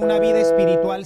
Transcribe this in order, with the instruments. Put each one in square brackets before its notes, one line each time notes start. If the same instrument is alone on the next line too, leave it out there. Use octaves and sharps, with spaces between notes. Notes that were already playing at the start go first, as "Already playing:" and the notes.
[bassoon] E3